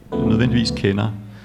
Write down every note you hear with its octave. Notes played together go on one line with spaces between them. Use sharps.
D2 C#3 F3 A3 B3 B4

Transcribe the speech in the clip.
nødvendigvis kender.